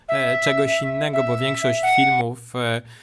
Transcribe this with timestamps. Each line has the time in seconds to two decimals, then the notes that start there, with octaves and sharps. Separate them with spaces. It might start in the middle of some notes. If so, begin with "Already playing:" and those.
0.08 E5
1.13 E5
1.83 F#5